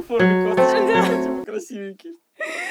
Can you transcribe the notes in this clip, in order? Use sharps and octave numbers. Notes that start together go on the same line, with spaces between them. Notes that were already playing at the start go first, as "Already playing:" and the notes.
F#3
A3 C4
F#3